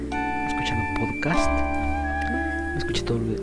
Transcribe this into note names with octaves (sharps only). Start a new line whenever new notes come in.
F#5 A5 D7
D4 E4 G#4 G5 C6
G#6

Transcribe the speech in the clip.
escuchando podcast escuché todo,